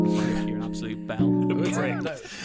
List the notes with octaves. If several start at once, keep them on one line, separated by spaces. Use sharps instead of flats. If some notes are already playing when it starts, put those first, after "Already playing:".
Already playing: F3 G#3 D#4
B2 F#3 D4